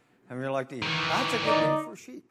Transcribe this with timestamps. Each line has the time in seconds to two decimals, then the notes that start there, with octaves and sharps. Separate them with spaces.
0.83 D#3 E3
1.46 D#4 D5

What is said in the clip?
How many like to eat? That's a good day for sheep.